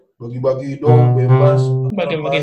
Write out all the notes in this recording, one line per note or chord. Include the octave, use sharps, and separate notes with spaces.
B2
C3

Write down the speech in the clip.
bagi-bagi dong bebas Bagi-bagi